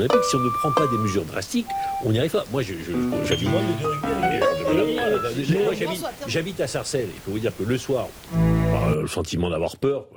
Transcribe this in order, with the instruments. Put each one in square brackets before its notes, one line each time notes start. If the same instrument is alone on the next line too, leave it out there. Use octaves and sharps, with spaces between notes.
[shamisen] B4 D5 [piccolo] D6
[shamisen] C5
[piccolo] G5
[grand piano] B2
D4
G7
A2
D#6
C#2
F#5
C#5
D#4
G#6
E6
[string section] A1 E3